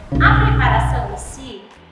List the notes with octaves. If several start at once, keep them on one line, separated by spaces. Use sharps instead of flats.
B1 C#3